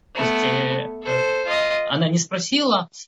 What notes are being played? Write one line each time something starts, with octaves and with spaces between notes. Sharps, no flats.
A3 B3
A4 C5
F4 D#5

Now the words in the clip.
То есть, э, э, она не спросила,